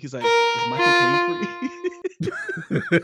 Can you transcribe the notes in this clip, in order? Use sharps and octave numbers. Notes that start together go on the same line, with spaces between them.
A#4
F4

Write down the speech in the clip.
He's like, is Michael Caine free?